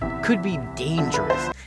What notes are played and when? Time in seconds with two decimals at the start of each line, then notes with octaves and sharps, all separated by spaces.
0.01 E2 C3 E3 E5
0.97 E2 D3 F3 E5
1.14 B4
1.30 C5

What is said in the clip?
could be dangerous